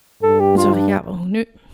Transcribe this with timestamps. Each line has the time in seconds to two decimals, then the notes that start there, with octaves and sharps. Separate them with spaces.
0.23 G2 A4
0.40 G4
0.57 F4
0.73 D4